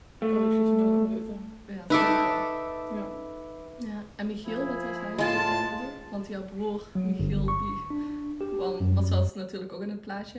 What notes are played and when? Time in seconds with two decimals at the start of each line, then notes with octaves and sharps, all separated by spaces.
0.22 A3
1.90 D#4 A4 B4 E5 D6
4.46 F3 E4 G#4
5.18 A2 G#3 F4 A5
6.95 F#3
7.19 G1
7.48 C#6
7.90 D4
8.41 G4
8.80 F#2